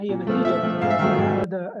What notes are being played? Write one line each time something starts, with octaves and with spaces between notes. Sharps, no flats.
A#2
F3 A3
A#2 E5
F3 A3
G#2 F5
E5
D#3 F#3 A3 F5
G#2